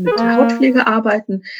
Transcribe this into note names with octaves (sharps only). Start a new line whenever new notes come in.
B4
G#4
A#3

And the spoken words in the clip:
mit Hautpflege arbeiten.